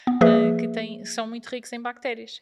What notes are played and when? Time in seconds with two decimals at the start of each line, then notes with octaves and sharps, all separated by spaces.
0.07 B3
0.21 F3 A#3 G#4 B4 E5